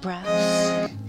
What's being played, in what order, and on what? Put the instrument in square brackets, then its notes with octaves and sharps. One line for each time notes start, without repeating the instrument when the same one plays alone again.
[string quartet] F3 G#3 C4 D#5